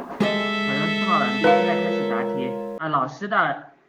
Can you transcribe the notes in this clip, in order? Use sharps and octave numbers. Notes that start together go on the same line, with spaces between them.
G#3 G4 A4 D#5 E5
F4 A#4 B4 C#5 F5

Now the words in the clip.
考生思考完毕，现在开始答题。啊，老师的